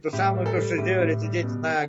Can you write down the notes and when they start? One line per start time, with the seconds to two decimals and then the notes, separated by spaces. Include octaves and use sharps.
0.13 A2 G4
0.35 G3
0.46 A4
0.56 G3
0.78 A2 G4
1.00 A2
1.22 G3
1.43 B2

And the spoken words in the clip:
то самое то, что сделали эти дети на